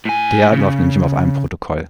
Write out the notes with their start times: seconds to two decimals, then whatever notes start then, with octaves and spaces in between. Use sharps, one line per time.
0.05 A2 G#5
0.52 C#3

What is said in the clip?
Der läuft nämlich immer auf einem Protokoll.